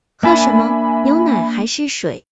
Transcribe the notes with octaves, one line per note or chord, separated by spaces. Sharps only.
A#3 D4 E5 G#5 A5 B5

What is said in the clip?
喝什么？牛奶还是水？